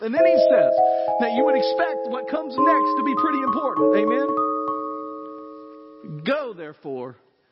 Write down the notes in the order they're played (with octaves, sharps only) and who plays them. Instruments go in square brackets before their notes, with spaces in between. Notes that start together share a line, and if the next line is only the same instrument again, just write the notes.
[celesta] E4 C5 E5
D#5
E5
F#5
G#5
E4 A4 C5 G#5
D#4 G#4 C#5 C6
D#6
C#6
D#4 A4 C#5 C#6
C#6
C#6
D#6
C#6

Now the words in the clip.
And then he says that you would expect what comes next to be pretty important. Amen? Go therefore